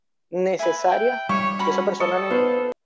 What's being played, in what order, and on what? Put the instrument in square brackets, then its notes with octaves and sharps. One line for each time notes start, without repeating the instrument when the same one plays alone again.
[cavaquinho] B4 E5 [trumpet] G#5
[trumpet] G5
[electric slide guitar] G3 [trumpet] C#5 [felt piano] C#6
[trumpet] C#4 [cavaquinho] F#4 A#5 B5
[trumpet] A4 [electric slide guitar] C#5 [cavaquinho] D#5
[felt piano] B3 [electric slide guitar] F4 C5 D5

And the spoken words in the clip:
necesarias que esa persona